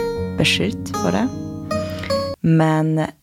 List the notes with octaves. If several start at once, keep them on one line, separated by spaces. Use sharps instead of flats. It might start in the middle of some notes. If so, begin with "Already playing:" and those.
Already playing: C#3 F#3 A#4
F#2
G#1
G#3 G#4
D#3
F#2 D#5
C#5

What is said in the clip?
beskyldt for det. Men